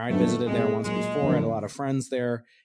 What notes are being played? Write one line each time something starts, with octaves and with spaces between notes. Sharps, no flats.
F#2 D#3 G3 A3 B3 D4
B2 G3 G#3 C4
A#2 F#3 G#3 A#3
F2 D3 F#3 A#3 C#4